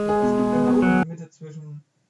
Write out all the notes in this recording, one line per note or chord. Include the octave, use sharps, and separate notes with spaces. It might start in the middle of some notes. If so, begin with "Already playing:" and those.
Already playing: G#3
G#4
B2
B2
B3
B2
F#3